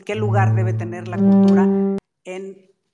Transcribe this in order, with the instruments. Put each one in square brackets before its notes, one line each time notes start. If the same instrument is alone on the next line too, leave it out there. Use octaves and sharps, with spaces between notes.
[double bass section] A2
G3